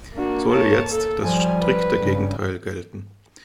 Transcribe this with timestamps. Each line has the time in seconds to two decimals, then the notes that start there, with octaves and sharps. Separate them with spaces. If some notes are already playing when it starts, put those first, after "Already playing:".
0.16 A#3 D4 F#4
0.51 C#5 A5
0.91 A4
1.23 F3 G3 G#5
1.60 B4
2.00 G2 C#3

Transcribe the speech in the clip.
soll jetzt das strikte Gegenteil gelten.